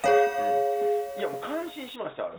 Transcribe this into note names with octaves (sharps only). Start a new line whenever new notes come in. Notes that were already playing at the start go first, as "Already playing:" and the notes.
G#4 C#5 F5